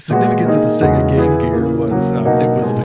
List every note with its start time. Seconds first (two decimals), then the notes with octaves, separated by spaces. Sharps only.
0.10 A#2 G#3 B3 F#4
0.45 D#3 A#3 D#4 G#4
0.81 E2 C#3 G#3 D#4 F#4
1.17 E3 B3 E4 G#4
1.53 C#3 E3 A#3
1.90 C#3 F#3 A#3
2.25 B2 F#3 A#3 D#4 F#4
2.62 B2 G#3 D#4 G#4